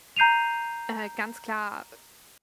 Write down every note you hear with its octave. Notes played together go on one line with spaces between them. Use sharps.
A#5 G6 C7 D#7 F7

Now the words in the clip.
Äh, ganz klar,